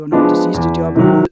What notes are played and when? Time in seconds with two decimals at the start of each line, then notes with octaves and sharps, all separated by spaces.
0.12 F3 G#3 B3 D4
0.54 E2
0.95 C3 D#3 F#3